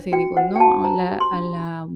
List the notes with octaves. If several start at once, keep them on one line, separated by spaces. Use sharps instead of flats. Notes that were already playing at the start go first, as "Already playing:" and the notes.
Already playing: D4
F#4 G5
C5 F#5
G5
F#4 A5
C5 A#5
G4
C6
D4